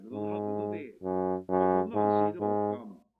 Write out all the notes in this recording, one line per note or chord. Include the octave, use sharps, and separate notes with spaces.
G#2
F#2
F#2
G#2
G#2